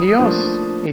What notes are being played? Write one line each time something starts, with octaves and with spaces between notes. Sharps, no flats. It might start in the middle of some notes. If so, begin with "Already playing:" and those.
Already playing: D#6
A2 F3 A#3 D4